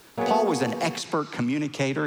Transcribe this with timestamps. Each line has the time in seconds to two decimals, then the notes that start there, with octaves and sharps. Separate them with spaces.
0.18 F#3 A#3 B3 G#4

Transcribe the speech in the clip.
Paul was an expert communicator.